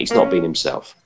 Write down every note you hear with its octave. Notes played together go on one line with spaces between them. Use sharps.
A#3
C#4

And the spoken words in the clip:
He's not been himself.